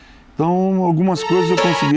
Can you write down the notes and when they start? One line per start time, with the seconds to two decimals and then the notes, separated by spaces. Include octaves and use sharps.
1.15 A4 A#5
1.57 A4 A#4 C#5 G#5 A#5 B5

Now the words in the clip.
Então, algumas coisas eu consegui